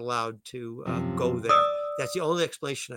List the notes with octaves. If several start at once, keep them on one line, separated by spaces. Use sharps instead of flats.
F#2 C3 F3
D5 D#6 E6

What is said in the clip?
allowed to uh, go there. That's the only explanation